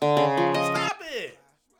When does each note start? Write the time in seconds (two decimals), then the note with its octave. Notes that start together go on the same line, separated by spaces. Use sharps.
0.02 D3
0.17 C#3
0.37 F3
0.54 D#5
0.75 F5